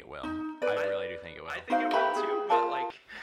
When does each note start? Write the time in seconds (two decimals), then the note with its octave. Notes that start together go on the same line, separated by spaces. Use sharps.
0.23 D#4
0.62 B4 D5
1.70 D#4 F#4 C5 F5
1.93 G4 B4 E5 B5
2.16 G#4
2.50 F4 A#4 F5 A5